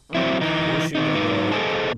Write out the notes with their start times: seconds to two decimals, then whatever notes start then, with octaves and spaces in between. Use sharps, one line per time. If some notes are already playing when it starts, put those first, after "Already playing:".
0.15 F#3 C4 E4
0.41 E3 D#4
0.95 D#3 C4 D#4
1.15 G#2 F#3 D#4 B4
1.52 G#4 A4 C5 D#5 G#5 A5